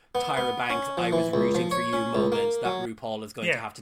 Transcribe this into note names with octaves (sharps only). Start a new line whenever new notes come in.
B3
B3
C#4
F3
E3
C#2
F3
C#5
C#4
C#2
A#3
F#3